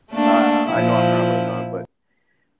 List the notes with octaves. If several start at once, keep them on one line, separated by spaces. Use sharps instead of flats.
A3 A#3 D4
A#2 F3 E4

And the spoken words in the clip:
Uh, I know I'm rambling on, but